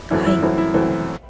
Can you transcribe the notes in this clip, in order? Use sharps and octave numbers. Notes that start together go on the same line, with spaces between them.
F#2 E3 A3 C4 E4
E4
F#2 E3 A3 C4 E4
E4
F#2 E3 A3 C4